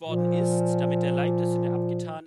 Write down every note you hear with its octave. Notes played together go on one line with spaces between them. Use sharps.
A#2 F3